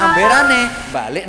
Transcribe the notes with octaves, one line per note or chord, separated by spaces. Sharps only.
E4
A5
C5
F5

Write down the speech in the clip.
amberane balik